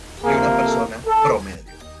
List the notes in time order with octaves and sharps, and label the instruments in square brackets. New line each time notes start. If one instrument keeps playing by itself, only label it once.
[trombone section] C3 F3 A#3 G#4
A4
A4